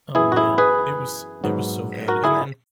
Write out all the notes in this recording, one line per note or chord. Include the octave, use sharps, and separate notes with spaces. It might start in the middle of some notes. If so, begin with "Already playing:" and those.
F#2 E3 B3 E4 G#4
F#4
E4 G#4
G#4 B4
G#2 F#3 B3
F#4 A#4
E4 G#4